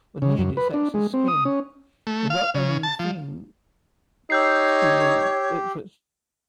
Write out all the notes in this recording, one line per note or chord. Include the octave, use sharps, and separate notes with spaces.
C#3
F#2
B4
D4
G#3
C4
D#6
C#4
A3
F5
C#3
A5
F3
D#4 G4 C#5 E6 G6 C7